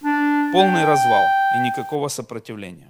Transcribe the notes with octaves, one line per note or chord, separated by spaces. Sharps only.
D4
G5